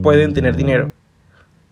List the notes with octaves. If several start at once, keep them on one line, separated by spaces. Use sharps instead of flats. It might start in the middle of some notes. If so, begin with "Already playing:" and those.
Already playing: F#2
D3
E2
D3